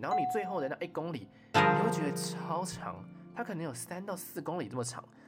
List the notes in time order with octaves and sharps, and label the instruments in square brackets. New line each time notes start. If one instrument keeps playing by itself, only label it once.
[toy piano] F#5
[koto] D3 F3 G3 G#4 A#4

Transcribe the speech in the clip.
然后你最后的那一公里，你会觉得超长，它可能有三到四公里这么长。